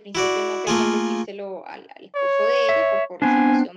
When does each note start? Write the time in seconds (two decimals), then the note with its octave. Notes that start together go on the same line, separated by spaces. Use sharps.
0.15 E4 F#4 D5
0.67 A3 A#3 F4 G#4
2.16 C#5
2.69 E5
3.22 B3 C4 D4 G#5